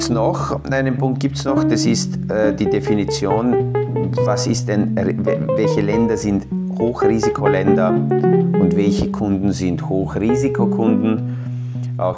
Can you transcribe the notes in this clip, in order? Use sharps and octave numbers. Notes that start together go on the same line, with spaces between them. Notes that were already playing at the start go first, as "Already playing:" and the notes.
Already playing: D2 E4
C#3
D2
C#3
C#3
D2
D4
C#3 D#4
F#3
C#2
C#2 D4
G4
C#3
G#4
C#2
A4
B2 A4
G4
B2
G#4
B2
A4
B2 B4
B2
A3
C3
C#5
D#3
C5
D#3 B4
A#4
C2 A#4
C2
F#3
C#2 A4
G4
C#2
G#4
C#3
G#4
A3 G4
F4
C#3
F#4
F3 F#4
G4
G3 G#4
G3
D2
C3
D#3
D2
B2 G#4
G3
B3
B2
B2
B2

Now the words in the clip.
es noch? Einen Punkt gibt es noch, das ist äh, die Definition, was ist denn, welche Länder sind Hochrisikoländer und welche Kunden sind Hochrisikokunden. Auch